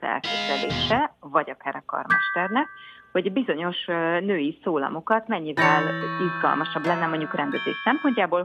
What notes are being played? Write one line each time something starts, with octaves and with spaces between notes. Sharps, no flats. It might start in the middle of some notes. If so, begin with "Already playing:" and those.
G#3 B3 E4 F5
E1 D#2 G#2 B2
D6 G6 G#6 B6
E3 B4 C#5 E6 G6 A6 A#6 C#7
C#6
F#3 E5
G#6 D7 G7